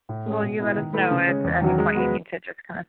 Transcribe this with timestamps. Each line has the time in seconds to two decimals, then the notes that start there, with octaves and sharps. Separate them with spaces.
0.09 A2
0.26 G#3 C#4 G#4
0.43 B2
0.60 G#3 B3 E4
0.77 D#3
0.93 A3 E4 B4
1.11 C#3
1.28 G#3 C#4
1.44 E2
1.61 D#3 F#3 C#4 F#4
1.78 G#3
1.95 B3 F#4 B4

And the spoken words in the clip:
well, you let us know if at any point you need to just kind of